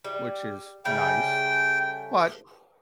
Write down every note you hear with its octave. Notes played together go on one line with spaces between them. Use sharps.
G3
C#3 G3 A3 G5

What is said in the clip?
which is nice. But